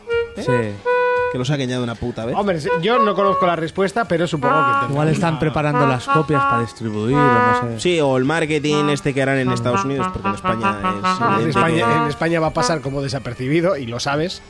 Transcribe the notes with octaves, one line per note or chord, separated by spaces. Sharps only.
A#4
B4
B4
B4
C#5
C#5
B3
C#4
B3
A#3
C#4
C#4
B3
G3
F#3
G3
F#3
G3
F#3
G3
F#3
F#3
A#3
G3
G3
A#3
B3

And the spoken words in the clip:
Sí. Que lo saquen ya de una puta vez. Hombre, yo no conozco la respuesta, pero supongo que Igual están una- preparando las copias para distribuir o no sé. Sí, o el marketing este que harán en Estados Unidos, porque en España es En evidente España, que- en España va a pasar como desapercibido y lo sabes.